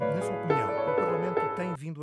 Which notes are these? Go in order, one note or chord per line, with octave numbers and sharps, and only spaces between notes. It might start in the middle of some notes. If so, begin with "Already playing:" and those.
Already playing: A2 F#3 A3 B4 C#5 D5 F5
G#4
A4
D5
C#5
B4
A4
G#4
A4